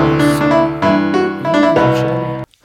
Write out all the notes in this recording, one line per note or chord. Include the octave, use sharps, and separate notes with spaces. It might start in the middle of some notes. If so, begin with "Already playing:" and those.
Already playing: D2 C3 E3
D4
D4
E4
G2 E3 E4
F#4
E4
D4
E4
C2 B2 B3